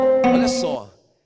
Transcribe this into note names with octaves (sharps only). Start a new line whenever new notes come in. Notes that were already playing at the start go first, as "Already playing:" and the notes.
Already playing: C4
B3